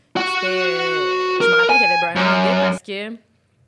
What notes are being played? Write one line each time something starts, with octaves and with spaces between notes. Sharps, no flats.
F#4 F#5
A#4
G#5
F#2